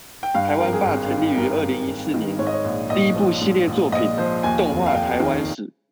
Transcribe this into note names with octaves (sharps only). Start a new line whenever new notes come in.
G5
G2 F5
G5
G#1 A#4
G#4
G#1 A#4
D#3
G2 A#4
G#1
G#1
D#3
G#2 C#5
D#5
C#5
A#1
A#1 D#5
F3
G#2
A#1
A#1 D#5
F3 C5
D#2 G#5
F1
F5
F1 G5
D#3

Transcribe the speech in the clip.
台湾爸成立于二零一四年，第一部系列作品《动画台湾史》。